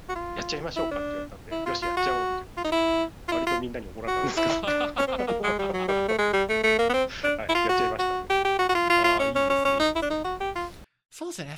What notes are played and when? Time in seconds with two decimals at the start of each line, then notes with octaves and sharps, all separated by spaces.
0.09 F#4
0.16 F4
0.76 E4
0.91 D4
1.51 E4
1.66 F4
1.82 F4
1.97 F#4
2.57 F4
2.64 D#4
2.72 E4
3.28 F4
3.32 E4
3.47 F4
4.08 F#4
4.37 E4
4.67 D4
4.98 C#4
5.07 C4
5.18 B3
5.28 A#3
5.44 G#3
5.59 G3
5.74 F#3
5.88 G3
6.08 A3
6.19 G#3
6.33 G3
6.49 A3
6.63 A3
6.79 A#3
6.89 B3
6.93 C4
7.24 D4
7.49 E4
7.55 F4
7.69 F#4
7.99 F#4
8.30 G4
8.45 G4
8.59 F#4
8.69 F#4
8.75 F4
8.90 F4
9.04 F4
9.19 C#4
9.35 C#4
9.50 C#4
9.65 C#4
9.80 D#4
9.95 E4
10.02 D4
10.10 D#4
10.25 F#4
10.40 G4
10.56 F4